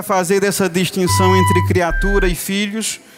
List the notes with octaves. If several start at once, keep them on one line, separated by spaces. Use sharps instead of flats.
G2 B5
D1 G6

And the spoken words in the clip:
fazer essa distinção entre criatura e filhos,